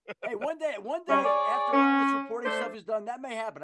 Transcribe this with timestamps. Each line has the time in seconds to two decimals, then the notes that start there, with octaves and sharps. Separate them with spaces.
1.09 G3 C#4
1.24 G#4 C#5 D5
1.73 C#4
2.46 A3 D4 C5